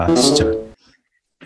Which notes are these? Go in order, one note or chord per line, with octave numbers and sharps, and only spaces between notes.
E3
B2
C#3
D3
A2